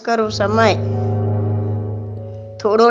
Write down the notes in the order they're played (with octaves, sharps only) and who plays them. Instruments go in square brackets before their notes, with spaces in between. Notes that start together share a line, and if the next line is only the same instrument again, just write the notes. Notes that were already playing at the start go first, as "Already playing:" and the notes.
[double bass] D#2 G#2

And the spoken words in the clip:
કરો, સમય. થોડો